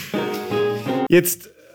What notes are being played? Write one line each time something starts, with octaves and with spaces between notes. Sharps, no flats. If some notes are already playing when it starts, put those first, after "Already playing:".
G#3 D#4 F#4 A#4
A#2 G#3 D#4 G#4
C#3 G#3 C4 F#4 A#4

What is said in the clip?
Jetzt